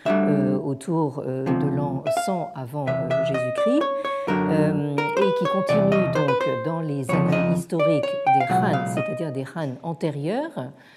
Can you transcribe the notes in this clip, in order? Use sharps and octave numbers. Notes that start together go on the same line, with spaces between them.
D2 D3 G3 E5
D2 C3 F3
E5
F5
E2 C3 E5
E5
D#5
D5
C#5
C#5
F#2 D3 F#3 A#4
A#4
C5
B4
C#5
E2 C3 D5
D#5
C5
B4
C5
F2 C#3 F3 C#5
D#5
D5
C#5
G5
F5
C#2 B2 F#3 F#5
F5
D#5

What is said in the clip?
autour de l'an 100 avant Jésus-Christ, et qui continue donc dans les annales historiques des Han, c'est-à-dire des Han antérieurs,